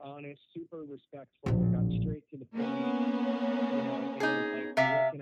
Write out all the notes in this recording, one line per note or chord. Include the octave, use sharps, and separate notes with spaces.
D1 A#1
A#3 B3 C#4
D#4 G#4
C3 E5 F5